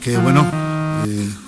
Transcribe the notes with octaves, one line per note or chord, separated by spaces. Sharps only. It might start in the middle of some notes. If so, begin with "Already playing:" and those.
F#3
F3
D#3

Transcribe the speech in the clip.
que bueno, eh,